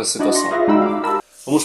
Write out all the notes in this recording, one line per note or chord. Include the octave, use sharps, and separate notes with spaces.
D4 E4 F#4 D5 D#5
C6 C#6 A#6
F4 G#4 B4 D5 E5 F5
G#3 D#4 F#4 G5 B5 E6
F5 D6
G4 A#4 A5 B5 E6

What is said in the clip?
essa situação. Vamos